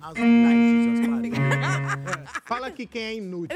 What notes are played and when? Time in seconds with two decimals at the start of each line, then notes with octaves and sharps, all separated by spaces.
0.17 A#3
1.32 C#3